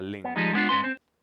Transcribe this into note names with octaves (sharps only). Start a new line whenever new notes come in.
B3
F3 G3 G#3 D#4
G#3 A#3 B3 D4 F4
G#2 C#4 B4 C6
C4